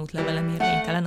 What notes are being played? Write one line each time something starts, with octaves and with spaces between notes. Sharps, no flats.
E3 G3
A3 F#5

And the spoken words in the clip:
útlevelem érvénytelen,